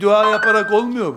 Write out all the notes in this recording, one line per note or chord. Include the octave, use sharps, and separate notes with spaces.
C6
F#6
G6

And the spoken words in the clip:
dua yaparak olmuyor